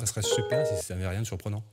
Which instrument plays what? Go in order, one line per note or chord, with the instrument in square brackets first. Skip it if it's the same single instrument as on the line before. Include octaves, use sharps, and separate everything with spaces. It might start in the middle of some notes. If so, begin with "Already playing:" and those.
[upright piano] A#4
[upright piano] G#4 [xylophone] B4
[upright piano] A#4 [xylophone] D#5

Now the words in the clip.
Ça serait super si ça n'avait rien de surprenant.